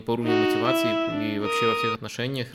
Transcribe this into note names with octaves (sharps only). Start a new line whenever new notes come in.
D#4 F#4
E4 E5
D4
A#4 D#6